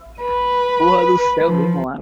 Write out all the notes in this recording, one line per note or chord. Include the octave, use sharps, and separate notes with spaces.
B4
F3